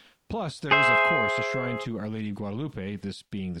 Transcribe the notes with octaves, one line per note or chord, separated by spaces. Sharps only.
G#4 C5 E5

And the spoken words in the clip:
Plus, there is, of course, a shrine to Our Lady of Guadalupe, this being the